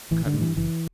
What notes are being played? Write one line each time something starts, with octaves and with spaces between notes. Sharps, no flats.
A1 E3
D3
A2
E3
F#1 E3